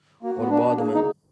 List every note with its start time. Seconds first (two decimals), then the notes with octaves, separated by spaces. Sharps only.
0.23 A#3 F#4
0.40 B3
0.50 D4
0.77 A#3 G#4
0.95 D#4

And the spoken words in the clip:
और बाद में